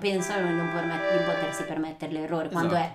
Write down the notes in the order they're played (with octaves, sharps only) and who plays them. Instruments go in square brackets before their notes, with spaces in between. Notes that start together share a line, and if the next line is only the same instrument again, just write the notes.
[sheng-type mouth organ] E4 G4 D6
[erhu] D5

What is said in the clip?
pensano di non, permet- di potersi permettere l'errore, quando Esatto.